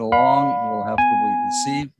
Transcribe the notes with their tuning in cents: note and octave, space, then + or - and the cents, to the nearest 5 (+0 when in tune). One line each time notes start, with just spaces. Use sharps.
D5 +0 F5 +35 B5 +5
B3 +35 G#5 +0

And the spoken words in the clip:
along, we'll have to wait and see,